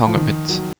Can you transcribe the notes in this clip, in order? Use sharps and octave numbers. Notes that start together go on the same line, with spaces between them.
F3
D#3
F#3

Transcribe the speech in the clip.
hängt mit